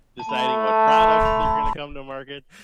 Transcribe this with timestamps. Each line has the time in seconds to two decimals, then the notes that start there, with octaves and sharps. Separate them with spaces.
0.20 A5
0.29 A3 B5
0.48 A5
0.67 A5
0.88 C6
1.07 B5
1.25 B5
1.45 B5